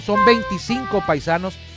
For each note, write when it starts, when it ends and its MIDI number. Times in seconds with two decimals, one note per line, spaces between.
0.15 0.52 72
0.69 1.10 67